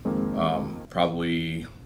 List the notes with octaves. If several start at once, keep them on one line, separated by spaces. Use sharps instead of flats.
F2 D#3 G#3 A#3 C4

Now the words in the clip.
um, probably